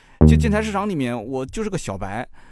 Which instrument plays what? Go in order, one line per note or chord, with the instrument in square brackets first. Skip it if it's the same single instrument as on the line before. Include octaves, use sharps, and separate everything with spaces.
[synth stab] D#2